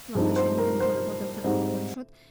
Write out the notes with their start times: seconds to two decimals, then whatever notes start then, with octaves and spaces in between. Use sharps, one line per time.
0.15 G2 F3 C4 D#4 G#4
0.36 C5
0.58 A#4
0.80 C5
1.44 G#2 G3 C4 D#4